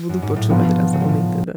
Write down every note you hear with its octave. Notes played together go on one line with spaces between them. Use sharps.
F#2
G#2
A2
G#2 B2 F3 B3 F4 B4
C#3
B2
A2 C#3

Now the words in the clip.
budú počúvať raz, oni teda,